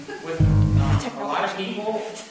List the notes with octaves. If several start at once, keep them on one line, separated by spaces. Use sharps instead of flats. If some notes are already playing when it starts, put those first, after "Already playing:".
G1 G#2 D#3